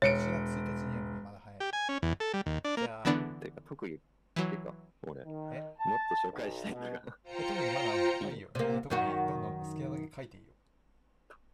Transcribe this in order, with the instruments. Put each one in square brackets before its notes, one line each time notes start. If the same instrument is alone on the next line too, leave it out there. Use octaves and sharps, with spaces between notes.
[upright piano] E1 C#7 D7 [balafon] C#5
[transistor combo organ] G4
G#5
C#4
E2
A4
G3
D#2
D4
A#3
[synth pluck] D3 E3 B3 D4
E3 F#3
[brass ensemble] D#3
A5
B1
B2
[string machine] F4 C5 G5 A#5 C#7
[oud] C3 A#3
F#2 D#3 F#4